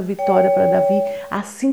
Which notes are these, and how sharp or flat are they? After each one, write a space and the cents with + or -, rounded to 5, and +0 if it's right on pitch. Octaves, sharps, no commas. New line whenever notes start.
C#5 +25 G5 +0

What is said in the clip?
vitória para Davi, assim